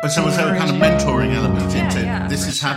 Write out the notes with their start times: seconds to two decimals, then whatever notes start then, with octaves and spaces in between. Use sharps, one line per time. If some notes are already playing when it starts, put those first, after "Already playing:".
Already playing: E5
0.17 F#3
0.49 F#3
0.81 C#2 D#5
1.12 C3
1.44 F#2
1.75 F#3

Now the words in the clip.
Oh, So was there a kind of mentoring element Yeah, into yeah, this is how